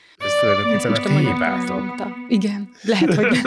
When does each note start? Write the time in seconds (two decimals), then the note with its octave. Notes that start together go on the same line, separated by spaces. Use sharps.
0.22 D5
0.69 B3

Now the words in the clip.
Ez tulajdonképpen Ezt a, a hibátok. Igen, lehet hogy,